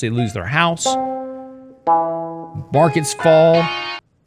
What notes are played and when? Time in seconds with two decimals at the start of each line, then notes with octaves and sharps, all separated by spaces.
0.18 F5
0.86 C4
1.87 E3
2.74 G#4
3.19 F5 B5 F#6 A6
3.54 D#4 F4 G#5 C#6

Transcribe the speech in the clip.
they lose their house, markets fall,